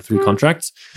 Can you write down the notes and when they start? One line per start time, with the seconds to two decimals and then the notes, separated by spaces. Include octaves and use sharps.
0.13 G4